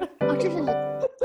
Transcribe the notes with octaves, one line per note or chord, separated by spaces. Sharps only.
D3 G3 C4 B4 D5
D5 F#5